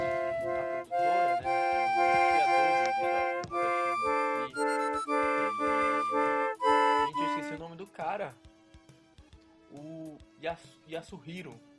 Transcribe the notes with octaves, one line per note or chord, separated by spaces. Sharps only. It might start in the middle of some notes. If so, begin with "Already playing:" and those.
Already playing: F4 C5 E5
F4 C5
F4 C5 F5
F4 C5 G5
F4 C5
F4 C5
F4 C5
F4 C5 D6
D4 A4 C5
D4 A4 C5 F6
F6
E6
E6
D4 A4 C5 D6
D4 A4 C5
D4 A4 C5
D4 A4 C5 B5
D4 B5